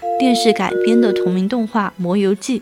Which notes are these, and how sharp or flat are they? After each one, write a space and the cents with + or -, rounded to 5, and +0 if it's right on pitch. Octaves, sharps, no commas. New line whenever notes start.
F4 +0 A4 +40 F5 +0
F#4 -30 A#4 +0 D5 +40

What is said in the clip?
电视改编的同名动画《魔游记》。